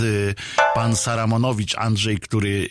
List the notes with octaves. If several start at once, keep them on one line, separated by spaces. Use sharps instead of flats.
C5 D5 E5 G#5 A5 F#6